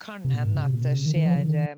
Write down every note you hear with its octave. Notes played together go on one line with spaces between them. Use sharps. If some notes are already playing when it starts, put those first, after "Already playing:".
C3
A#2
G#2
C#3
C3
A#2
C3
C#3
D#3
D#3
F3
C#3
D#3